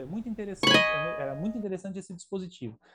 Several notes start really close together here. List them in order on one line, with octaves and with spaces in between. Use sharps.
C#6 B5 G#5 D#5